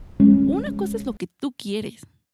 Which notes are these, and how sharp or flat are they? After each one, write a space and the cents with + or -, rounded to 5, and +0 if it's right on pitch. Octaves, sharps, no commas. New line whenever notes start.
G#3 +0 C#4 -10